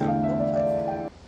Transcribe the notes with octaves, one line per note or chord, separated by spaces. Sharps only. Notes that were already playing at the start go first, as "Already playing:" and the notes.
Already playing: E2 D3 A3 G5
F5
E5
D5
D5
G5